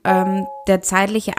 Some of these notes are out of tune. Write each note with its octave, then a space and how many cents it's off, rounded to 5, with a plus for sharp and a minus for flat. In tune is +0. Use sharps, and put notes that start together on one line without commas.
C#5 -30 G#5 +30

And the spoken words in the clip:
ähm, der zeitliche